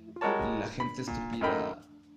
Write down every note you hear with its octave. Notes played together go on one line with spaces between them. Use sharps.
G3 G#3 F#4 A#4 C#5 A5
B5
A#2
F#2 A3 D#4 A#4 G5 B5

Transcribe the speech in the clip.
la gente estúpida